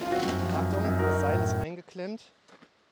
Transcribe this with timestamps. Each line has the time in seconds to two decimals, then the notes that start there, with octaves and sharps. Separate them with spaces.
0.01 F4
0.11 C4 F#4
0.26 F#2
0.41 F3
0.56 F#2
0.70 D#4
0.85 F#2
0.99 D#4 F#4 A#4
1.13 D#4
1.28 A2
1.43 A3